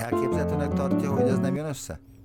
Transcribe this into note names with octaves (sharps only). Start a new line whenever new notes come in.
A3 F4
F2
D3
F#3
A2 D4
A2
B3
F#3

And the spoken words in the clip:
Elképzelhetőnek tartja, hogy ez nem jön össze?